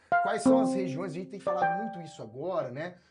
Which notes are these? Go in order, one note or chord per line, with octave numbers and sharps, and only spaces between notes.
F5
C4
D5
G5